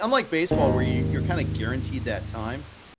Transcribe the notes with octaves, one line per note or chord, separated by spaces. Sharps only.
G#1 D#2 D#3